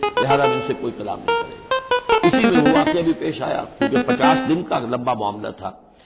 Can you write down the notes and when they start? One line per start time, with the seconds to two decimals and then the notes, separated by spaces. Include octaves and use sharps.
0.03 G#4
0.17 B4
0.30 A4
0.45 A4
1.28 A#4
1.71 C5
1.91 B4
2.09 A#4
2.12 A4
2.23 F4
2.33 C4
2.44 A#3
2.55 B3
2.66 C4
2.75 D4
2.87 D#4
3.81 C#4
3.96 B3
4.09 B3
4.23 C4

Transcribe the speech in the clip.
लिहाजा अब इनसे कोई कलाम नहीं करेगा। इसी में वो वाक्य भी पेश आया, क्योंकि पचास दिन का लंबा मामला था